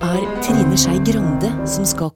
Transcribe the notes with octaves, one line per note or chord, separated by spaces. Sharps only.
F3
G3
G#3
B3
D2 C4
D2
D#3
G3